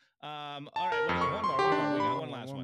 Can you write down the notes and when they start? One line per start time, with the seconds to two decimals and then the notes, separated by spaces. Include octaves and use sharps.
0.76 A5
0.92 A#4
1.09 F2
1.21 C#6
1.44 C6
1.59 G4
1.72 D4
2.00 B5